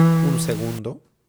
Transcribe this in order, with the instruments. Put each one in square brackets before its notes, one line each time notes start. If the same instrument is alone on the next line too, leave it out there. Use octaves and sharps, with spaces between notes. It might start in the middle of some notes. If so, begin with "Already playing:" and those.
Already playing: [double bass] E3